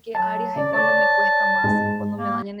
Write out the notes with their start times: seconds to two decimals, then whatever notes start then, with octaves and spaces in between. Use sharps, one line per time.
0.15 F#3 A5
0.56 C#3 D5
0.73 C#5 D5 A5
1.64 G#2 G#3
2.18 A#3